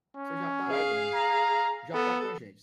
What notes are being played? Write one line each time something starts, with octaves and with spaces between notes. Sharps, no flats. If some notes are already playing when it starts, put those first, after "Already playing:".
C#4
G#4 F5
A#5
B3 A4